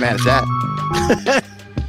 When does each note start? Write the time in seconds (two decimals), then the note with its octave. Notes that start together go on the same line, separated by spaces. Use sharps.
0.05 B2 D#6
0.20 C#6 D6
0.49 E6
0.91 D#1 E2 G#3 F4 G#5